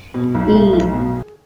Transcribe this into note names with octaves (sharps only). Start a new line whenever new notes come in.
B2
B1
A3
B1
B2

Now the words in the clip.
Y